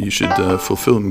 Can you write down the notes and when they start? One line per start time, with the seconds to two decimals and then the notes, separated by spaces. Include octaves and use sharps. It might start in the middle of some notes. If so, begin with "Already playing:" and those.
0.23 E4
0.30 G3 D4 G4
0.50 A4